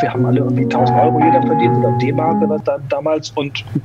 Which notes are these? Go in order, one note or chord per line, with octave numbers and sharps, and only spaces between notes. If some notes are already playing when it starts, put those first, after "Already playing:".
Already playing: F5
B2
C#4
A#3
B2 F#5
G#5
B2 F#5
C#4 G#5
A#3
B2
B2
C#4
G#3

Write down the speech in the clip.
Wir haben alle irgendwie 1000 Euro jeder verdient oder D-Mark oder da, damals und einen